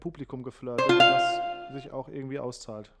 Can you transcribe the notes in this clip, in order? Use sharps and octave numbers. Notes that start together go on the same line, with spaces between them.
C5
F4
F5